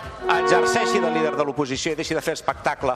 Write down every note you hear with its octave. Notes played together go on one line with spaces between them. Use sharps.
A#3 F#4